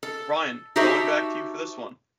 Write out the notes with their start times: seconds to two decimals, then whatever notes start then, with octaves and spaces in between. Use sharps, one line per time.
0.03 A4
0.76 D#4 F#4 G4 A4 C5 E5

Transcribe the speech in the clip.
Ryan, going back to you for this one.